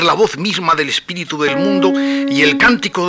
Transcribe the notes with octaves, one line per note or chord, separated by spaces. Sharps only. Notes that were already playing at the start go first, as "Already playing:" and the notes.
C#4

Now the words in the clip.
la voz misma del espíritu del mundo y el cántico